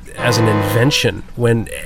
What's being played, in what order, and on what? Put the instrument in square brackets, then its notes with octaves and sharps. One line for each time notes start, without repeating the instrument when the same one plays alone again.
[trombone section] D#3 F3 [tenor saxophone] C4 [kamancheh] B4 C#5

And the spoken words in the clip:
as an invention when